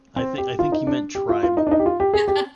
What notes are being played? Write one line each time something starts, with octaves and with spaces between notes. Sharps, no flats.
C4
G4
F4
D#4
D4
G4
F4
F4
D#4
D4
D#4
G4
F4
G4
G#4
G4